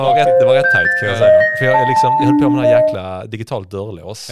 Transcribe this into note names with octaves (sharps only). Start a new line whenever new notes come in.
F5
C5
G6
A6
D#5
A#6
A5
A5
D4
D#5